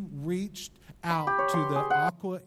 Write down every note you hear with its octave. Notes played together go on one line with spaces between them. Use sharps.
B5
G4
C#5
C6
G#4
F#5